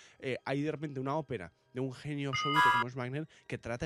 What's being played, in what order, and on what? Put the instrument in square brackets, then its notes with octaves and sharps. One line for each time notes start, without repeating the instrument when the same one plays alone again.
[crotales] D#6 C7 F#7
[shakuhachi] B5 [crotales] D6 F6 G#6